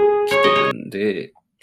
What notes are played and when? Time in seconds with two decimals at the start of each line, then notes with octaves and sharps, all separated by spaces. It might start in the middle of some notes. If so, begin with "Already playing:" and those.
Already playing: G#4
0.31 C#5
0.44 D#5
0.56 C#5